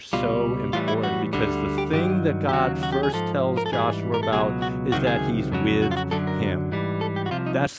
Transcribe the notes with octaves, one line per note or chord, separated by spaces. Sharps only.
C#2 B2 G3 F4
A2 E3 G3 F4
E4
F#4
D2 D3 G3
G4
G2 D#3 F#3 G4
G4
D#2 C#3 F#3 F#4
F#4
G4
G#4
G#2 F3 A4
A#4
A4
G#2 E3 G3 G#4
A#4
A4
C#2 B2 F#3 G#4
F#4
C#2 C3 D#3 F#3 F#4
G#4
F2 C#3 F#3
F#4
F4
F#4
F#2 D3 F#3 A4
A#4
G#2 E3 G3
A4
G4
F#4
C2 C3 F3 F4
D#4